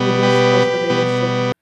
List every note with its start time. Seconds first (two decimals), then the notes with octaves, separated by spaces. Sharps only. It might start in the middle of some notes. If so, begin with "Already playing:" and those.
Already playing: B2 G3 B3
0.23 G4 B4
0.90 B2 G3 B3